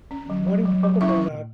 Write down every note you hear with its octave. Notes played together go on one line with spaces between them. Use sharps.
C#4
F#3
F#3
F#3
F#3
C#4 E4 E5